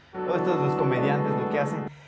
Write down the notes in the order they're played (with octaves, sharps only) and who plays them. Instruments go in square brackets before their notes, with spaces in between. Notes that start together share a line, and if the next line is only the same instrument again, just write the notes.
[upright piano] F#3 [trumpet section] B3 D4 F#4 A4
[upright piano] E3
F#3
F#3
G#3
A3
G#3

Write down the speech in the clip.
o estos los comediantes lo que hacen.